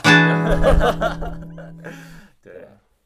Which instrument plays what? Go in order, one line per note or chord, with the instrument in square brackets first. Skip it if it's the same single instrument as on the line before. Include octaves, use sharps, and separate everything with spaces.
[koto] E3 D4 F#4 G#4 A5